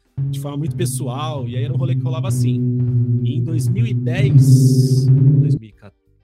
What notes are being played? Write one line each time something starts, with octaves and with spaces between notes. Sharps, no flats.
C#3
B2
C3
A#2
B2
C3
B2
B2
A#2
B2
A#2
B2
B2
D3
C#3
C3
B2
C3
C#3
D3
D#3